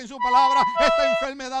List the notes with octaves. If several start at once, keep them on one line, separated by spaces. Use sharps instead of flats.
B5
E5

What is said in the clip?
en su palabra, esta enfermedad